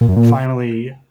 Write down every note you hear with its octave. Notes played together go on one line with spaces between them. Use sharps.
A#2
F#2
A#2